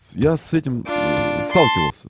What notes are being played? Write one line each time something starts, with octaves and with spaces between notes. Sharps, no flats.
D4 F4
A5 C6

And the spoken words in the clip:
Я с этим сталкивался